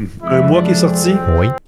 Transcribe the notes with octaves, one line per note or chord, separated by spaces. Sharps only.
F2 C3 F3 G#3 E4
D4
C4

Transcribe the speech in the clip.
Un mois qui est sorti? oui.